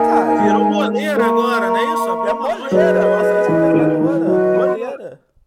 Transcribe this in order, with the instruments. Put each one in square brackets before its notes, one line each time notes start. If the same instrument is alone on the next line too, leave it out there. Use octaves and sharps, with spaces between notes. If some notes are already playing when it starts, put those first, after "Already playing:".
Already playing: [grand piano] A#3 [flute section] D#4 A#4 E5 G#5
[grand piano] G#3
[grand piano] A#3 [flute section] A#4 E5 A#5 C#6
[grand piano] F#3 [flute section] G#4 B4 D#5
[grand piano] E3
D#3
E3
[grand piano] F#3 [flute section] F#4 B4 D#5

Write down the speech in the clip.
cara. Virou boleira agora, não é isso? Abriu é boleira, nossa ex-governadora. Boleira.